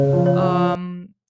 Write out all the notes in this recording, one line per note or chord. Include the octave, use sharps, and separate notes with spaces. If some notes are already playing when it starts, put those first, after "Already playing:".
Already playing: C#3 C#5
F3
C#5
F3